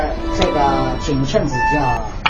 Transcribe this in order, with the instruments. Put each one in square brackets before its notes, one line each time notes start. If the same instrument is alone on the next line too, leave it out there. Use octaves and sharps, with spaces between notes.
[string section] E4 D5 B5
C#3
[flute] A5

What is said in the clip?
这个景巷子叫